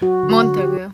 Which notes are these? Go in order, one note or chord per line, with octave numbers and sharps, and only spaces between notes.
F#3 F#4
D3
F#4
D3
G4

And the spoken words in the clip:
Montag, ja.